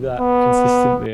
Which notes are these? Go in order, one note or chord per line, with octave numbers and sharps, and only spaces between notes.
B3